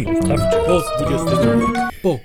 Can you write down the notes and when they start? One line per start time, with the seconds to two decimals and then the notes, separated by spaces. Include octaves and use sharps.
0.07 E4
0.20 F#2
0.37 E5
0.52 A#4
0.69 D#6
0.87 D#5
1.06 E3
1.27 D5
1.42 A#3
1.61 C#6
1.75 F#5